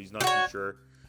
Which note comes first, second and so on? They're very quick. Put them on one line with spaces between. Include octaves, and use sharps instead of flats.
G4 F#4 C#5